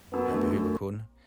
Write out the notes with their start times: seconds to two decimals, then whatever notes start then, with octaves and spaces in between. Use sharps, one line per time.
0.13 F#2 B3
0.31 D3 A3
0.50 F#2